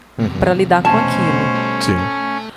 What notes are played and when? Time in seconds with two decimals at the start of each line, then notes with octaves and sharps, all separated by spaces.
0.19 E2 C3
0.85 B2 A3 C#4 C5 A5
1.55 G3 A4
1.98 A3 A4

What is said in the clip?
uhum. para lidar com aquilo. Sim.